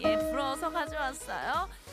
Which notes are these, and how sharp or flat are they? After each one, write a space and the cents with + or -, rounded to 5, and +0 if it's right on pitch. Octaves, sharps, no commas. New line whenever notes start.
D#4 +0 D#5 +25